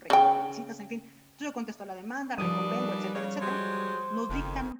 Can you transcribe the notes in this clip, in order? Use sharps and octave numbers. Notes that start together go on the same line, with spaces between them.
C#3 G5
D#2 F3 G3 D4 B4 D#6
C#3 A#3 C#5
F#3 G#3 G4 C5 F5 D6
F#1 F2 D#3